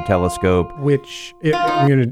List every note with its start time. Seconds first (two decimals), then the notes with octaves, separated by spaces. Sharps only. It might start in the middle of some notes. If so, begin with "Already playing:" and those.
Already playing: F4
1.53 F4
1.67 D#4